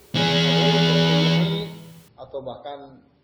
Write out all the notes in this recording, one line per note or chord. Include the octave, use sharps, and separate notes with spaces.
E3 G#4